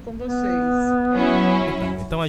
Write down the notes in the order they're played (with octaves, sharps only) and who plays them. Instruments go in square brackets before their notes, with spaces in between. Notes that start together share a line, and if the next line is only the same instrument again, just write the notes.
[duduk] B3
[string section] F#3 C#4 E4